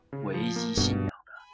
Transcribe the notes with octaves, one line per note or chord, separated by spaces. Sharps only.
C#3
F3
A#3
G2 B2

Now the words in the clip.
唯一信仰的